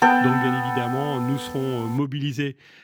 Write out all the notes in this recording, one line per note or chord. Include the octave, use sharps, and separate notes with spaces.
B3 A4 G5